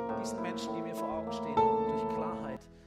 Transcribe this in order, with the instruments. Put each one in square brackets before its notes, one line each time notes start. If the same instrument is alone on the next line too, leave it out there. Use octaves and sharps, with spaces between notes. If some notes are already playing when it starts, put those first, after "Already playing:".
Already playing: [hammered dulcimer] F3 A#3 [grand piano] A#4
[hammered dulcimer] A2
E4
A2
E4
A#3
[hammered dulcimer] A2 [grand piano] A4 A5
[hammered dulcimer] E4
A2